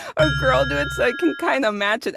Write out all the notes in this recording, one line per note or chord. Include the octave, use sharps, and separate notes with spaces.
C2 D3 F6 G#6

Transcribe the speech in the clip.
a girl do it so i can kind of match it.